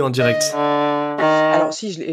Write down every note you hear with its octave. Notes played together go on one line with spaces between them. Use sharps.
D#5
D3
D#3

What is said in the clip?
en direct. Alors si,